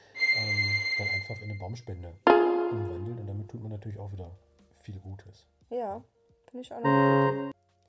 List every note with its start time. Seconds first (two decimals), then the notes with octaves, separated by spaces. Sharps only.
0.19 C7
2.27 F4 G#4
6.84 C#3 C5 A#5